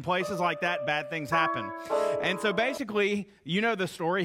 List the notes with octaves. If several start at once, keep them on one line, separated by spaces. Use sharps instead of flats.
D5 D#5
D5
E4 C#5
G#3 A3 D4 A4